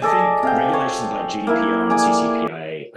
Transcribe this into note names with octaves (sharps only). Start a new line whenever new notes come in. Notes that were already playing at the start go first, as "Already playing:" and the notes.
G#4 A4 D5 D#5
C3 F5 G5
C#5 C6
A#3 E4
G#4 D5 G#5